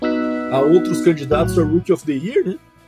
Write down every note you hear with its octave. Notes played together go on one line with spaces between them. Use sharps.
B3 D#4 F#4 E6 F#6 B6
A#1 A2 F#3 F#4 F#6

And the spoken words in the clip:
a outros candidatos a Rookie of the Year, né?